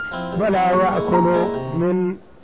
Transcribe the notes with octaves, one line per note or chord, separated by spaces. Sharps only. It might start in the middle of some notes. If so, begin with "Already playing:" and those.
Already playing: F6
F3 C4 E4
G2
F3 C4 E4
A#1 C#6
A#2 G#3 E4
A#1 A#5
A#2 G#3 E4
C3